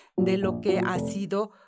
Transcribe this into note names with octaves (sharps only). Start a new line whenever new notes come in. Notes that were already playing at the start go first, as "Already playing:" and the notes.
A#2 F#3
A#1
A#2 F#3
F1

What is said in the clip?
de lo que ha sido